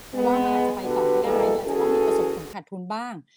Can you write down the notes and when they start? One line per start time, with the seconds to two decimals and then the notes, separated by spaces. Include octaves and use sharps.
0.15 G#3 B3
0.85 D3 B3 F#4 G4 B4
1.24 B2 E3 G3 G#3 A#3 A4
1.66 E3 C#4 F#4 G#4 A4